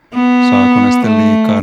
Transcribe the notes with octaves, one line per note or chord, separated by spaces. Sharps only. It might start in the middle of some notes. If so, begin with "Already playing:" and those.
B3
A3